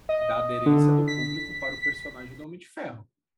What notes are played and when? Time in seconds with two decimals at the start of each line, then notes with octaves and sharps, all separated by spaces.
0.09 D#5
0.66 D3
1.08 B6